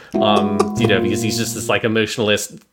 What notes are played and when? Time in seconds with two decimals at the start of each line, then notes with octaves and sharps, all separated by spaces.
0.14 G#3 E4 F#4
0.77 A#2 F4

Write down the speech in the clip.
um, you know because he's just this like emotionalist